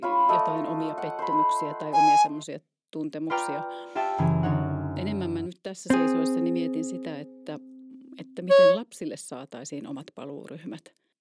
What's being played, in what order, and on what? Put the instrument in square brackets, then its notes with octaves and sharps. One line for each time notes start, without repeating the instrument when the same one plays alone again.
[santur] F4 C#5 B5
A3 A4 D#5
F#5
C5 B5
[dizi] G#5
[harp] F4 B4 D5 G5 A#5 F6
F4 G4 E5 G5 A5
F#2 C#3 E3
D3 D#4 C#5 F#5
[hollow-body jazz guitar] C4 G#4
[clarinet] C#5